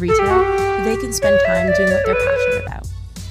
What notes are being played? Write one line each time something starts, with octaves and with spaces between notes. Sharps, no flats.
A4
G4
F#4
G4
C#5
E5
D5
C#5
A4
B4
C#5
B4